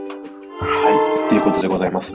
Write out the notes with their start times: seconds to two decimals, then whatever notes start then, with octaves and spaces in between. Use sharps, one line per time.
0.51 F4 A4 C6
0.81 D#3 A5
1.23 G4 E5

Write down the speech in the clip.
はい。っていうことでございます。